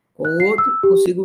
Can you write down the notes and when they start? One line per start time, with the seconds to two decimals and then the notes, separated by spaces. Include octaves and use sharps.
0.25 F#6
0.40 C7
0.58 E6
0.83 G4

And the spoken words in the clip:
com o outro, consigo